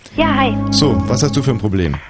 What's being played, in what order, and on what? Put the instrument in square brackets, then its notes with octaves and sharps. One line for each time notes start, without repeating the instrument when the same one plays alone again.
[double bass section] G#1 C#4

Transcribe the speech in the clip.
Ja, hi. So, was hast du für ein Problem?